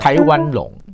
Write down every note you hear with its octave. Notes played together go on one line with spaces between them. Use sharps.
D4
E4